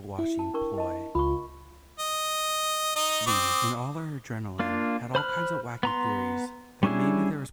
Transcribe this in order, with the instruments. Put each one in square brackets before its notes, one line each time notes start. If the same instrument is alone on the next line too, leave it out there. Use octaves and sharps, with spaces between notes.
[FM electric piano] E4
[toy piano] A5
D4 A#4 C#6
D#5 A5
[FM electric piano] C#2 F4 [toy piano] B5 C#6
[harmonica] D#5
D#4 D#5
C4 D6 D#6
[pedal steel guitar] A#3 D4 F4
C5 B5 F6 F#6
B3 A#5 C6
G3 C#4 D4 E4 G#4